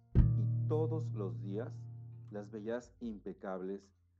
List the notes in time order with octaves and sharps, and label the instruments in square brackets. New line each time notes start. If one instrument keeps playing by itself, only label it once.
[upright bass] A#2 D#3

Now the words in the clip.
Y todos los días las veías impecables